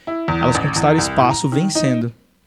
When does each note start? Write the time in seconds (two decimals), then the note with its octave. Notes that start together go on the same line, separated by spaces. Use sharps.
0.07 E4
0.28 E2
0.55 A1
0.76 E2
0.98 C2
1.19 A2
1.31 A#5
1.52 D#3
1.75 D#4